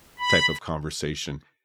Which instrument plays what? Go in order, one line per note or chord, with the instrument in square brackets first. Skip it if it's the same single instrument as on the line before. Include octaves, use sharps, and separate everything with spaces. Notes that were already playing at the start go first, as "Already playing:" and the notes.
[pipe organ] B5